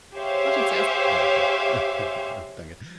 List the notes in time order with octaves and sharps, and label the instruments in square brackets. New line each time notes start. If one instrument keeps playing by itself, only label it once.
[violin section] G4 G#4 C5 C#5 E5 F5